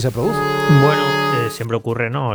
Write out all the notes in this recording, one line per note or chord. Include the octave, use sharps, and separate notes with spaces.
D3 F#3 G#4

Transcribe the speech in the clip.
se produce. Bueno, eh, siempre ocurre, ¿no?